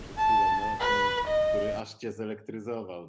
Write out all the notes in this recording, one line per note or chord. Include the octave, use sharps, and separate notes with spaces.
A5
B4
D#5